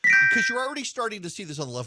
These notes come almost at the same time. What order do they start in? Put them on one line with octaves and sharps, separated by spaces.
B6 A#6 D7 G6